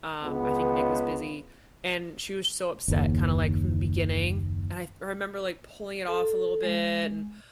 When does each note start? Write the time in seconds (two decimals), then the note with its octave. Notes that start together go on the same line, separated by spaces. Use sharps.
0.23 C#2 B3
2.88 F#1 D#2
6.08 A4
6.63 G#3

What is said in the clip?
Um I think Nick was busy and she was so upset kind of like from the beginning and I, I remember like pulling it off a little bit and